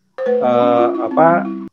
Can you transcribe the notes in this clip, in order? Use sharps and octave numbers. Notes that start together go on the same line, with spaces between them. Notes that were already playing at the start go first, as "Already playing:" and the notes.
C5
A3 B4
A3
C#4
F4
E4
C4
G3
E4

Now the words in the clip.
eh, apa